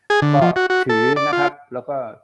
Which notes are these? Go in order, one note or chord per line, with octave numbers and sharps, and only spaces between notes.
G#4
D3
F3
F#4
F#4
A4
D5
F4